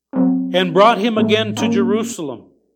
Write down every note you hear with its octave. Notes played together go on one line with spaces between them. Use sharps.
F#3 C4
A2 G#3 A3
A#3 C#4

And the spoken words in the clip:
and brought him again to Jerusalem,